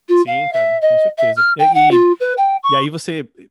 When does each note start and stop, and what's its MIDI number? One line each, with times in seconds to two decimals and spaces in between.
0.08 0.21 65
0.27 0.52 77
0.52 0.77 76
0.81 1.07 75
1.18 1.30 76
1.36 1.51 89
1.59 1.73 79
1.74 1.89 78
1.91 2.12 65
2.20 2.33 71
2.37 2.56 79
2.63 2.80 85